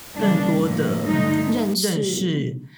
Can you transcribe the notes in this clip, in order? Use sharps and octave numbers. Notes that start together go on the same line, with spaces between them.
C#3 E3 G3 A#3 D4
A2 F3 A#3
G2 D3 F#3 A3 D#4